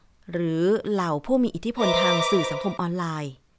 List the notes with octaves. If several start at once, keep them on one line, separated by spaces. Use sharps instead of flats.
B4 C5 D#5 E5 A#5 D6